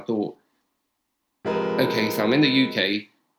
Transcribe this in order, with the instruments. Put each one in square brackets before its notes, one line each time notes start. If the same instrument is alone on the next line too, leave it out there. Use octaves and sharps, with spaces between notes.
[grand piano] C3 F3 G#3 A#4 B4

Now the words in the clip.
thought, okay, so I'm in the UK.